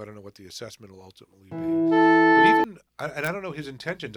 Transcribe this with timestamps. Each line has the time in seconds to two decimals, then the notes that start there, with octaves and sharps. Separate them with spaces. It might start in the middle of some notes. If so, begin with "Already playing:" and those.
1.51 E3
1.92 A4